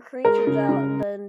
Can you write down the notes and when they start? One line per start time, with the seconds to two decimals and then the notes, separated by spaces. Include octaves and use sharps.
0.25 G#3 A#4
0.47 C#3
0.69 C#3